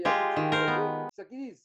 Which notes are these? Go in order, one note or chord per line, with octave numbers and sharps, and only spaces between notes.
G#3 F4 G4
D#3
A#4 C5
B3